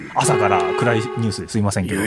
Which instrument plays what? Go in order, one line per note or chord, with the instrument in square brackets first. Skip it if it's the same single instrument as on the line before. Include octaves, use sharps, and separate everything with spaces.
[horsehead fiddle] A3 G#4 [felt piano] F#4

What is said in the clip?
朝から暗いニュースですいませんけど。